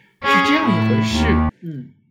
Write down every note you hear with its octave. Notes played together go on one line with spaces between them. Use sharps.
C#4 G#4
A2 E4
D#2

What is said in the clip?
是这样一回事，嗯，